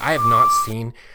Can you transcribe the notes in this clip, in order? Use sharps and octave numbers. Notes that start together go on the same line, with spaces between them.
D6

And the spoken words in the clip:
I have not seen